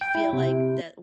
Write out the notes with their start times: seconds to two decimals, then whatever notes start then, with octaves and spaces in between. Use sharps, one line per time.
0.01 G5
0.15 E4
0.33 C3